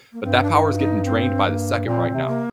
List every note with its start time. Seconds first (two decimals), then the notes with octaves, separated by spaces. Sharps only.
0.13 A#3
0.23 G2 C4
0.43 D4
0.50 D#4
0.73 F#4
0.77 D#4
1.05 C4
1.46 A#3
1.86 A#2 C4
2.09 A#2
2.14 C3
2.28 A#3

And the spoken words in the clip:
but that power is getting drained by the second right now